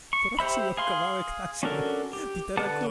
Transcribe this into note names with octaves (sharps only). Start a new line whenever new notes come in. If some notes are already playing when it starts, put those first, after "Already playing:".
C#6
G4 C5 E5 B5
G#4 F5 C6
C#4 D4 F#4 A4 A#4
G4
D3 B4 F#5 A5 D6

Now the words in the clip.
prosi o kawałek taśmy Petera Quilla.